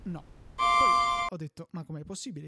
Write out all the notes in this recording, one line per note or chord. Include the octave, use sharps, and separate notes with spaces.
F5 C6 D6